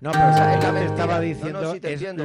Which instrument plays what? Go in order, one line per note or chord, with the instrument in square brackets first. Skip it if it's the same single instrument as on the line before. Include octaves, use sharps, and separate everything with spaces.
[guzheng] D#3 G4
G#2
G#2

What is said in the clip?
No, pero Esa lo que es la yo te mentira. estaba No, no, diciendo sí te es entiendo.